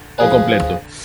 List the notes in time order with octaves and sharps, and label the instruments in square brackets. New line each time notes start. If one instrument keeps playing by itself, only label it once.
[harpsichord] F3 G#4 B4